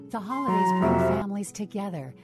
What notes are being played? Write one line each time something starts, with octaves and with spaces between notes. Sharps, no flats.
C6
F#3 A#5
F2 C3 F#4 E5